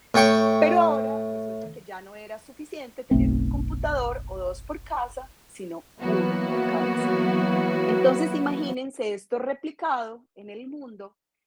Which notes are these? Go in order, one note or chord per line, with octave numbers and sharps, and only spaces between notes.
A2 C#5 G5 C#6
F#1 B1 A3 C4
E3 F#3 A#3 B3 E4 F#4